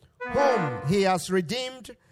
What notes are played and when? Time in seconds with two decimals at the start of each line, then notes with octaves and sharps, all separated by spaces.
0.21 B4
0.25 B3
0.30 A#3
0.34 F4
0.39 D4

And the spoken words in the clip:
whom he has redeemed